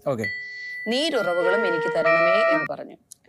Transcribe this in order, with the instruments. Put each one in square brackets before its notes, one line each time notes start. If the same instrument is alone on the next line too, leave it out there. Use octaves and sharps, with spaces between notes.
[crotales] B6
F6
[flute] A#4
[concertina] E5 [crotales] D6 A#6 D7
[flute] D#4